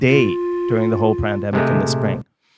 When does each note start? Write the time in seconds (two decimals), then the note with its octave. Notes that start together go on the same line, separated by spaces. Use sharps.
0.08 F4
1.53 C3 G#3 A3